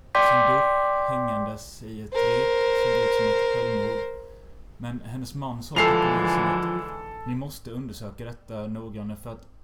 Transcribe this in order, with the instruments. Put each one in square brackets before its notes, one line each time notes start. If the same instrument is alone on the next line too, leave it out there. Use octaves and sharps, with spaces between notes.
[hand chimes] D5 G5 C6 D6 G6 B6
[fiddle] A#4 C5
[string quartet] D3 E3 G#3 [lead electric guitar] F3 [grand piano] A4 C7 F7